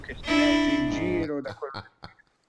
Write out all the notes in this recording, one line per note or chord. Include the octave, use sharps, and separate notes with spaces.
D4 E4
G#2